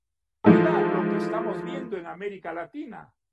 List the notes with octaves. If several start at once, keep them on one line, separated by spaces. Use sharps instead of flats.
E3 F3 G#3 D#4 A4